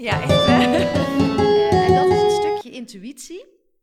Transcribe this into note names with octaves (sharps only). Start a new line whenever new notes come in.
D3
D5
B3
E4
C#4
A3
G#4
F#4
F#4
G#4